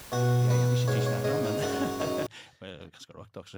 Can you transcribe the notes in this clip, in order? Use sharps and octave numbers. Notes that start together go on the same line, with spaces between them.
B2 F#4
B3 B4
G#2 C#5
C#5
G#2 D#5
D#4
F#2 F#4
F#2 D#4